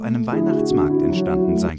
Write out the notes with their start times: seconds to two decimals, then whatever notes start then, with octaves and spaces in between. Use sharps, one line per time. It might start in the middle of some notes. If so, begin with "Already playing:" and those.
Already playing: A3
0.31 D3 E4 G#4
0.51 F#4
0.70 D3 F#4
0.90 E4
1.09 F#3 F#4
1.36 E4
1.48 A3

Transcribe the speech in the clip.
einem Weihnachtsmarkt entstanden sein